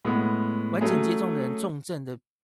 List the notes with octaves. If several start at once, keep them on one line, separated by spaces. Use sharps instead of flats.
A2 G#3 B3
F#3 A3 C#4 G#4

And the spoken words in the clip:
完整接种的人重症的